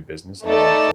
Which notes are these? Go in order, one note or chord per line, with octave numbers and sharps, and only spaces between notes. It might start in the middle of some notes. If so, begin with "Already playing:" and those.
A3 D#4 A4 D5